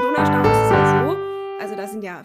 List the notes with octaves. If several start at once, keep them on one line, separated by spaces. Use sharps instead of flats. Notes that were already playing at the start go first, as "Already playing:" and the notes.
Already playing: B4
G2 D3
A1 A4
G2 D3 G4